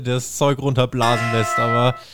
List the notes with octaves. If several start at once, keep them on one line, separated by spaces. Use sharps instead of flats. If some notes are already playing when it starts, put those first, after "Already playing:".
F4 E5 F5 G#5